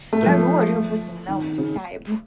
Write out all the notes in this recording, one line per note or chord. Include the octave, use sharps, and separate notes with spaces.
A3
F3
D#3
C#3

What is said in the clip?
对那如果这个不行，那我们就下一步。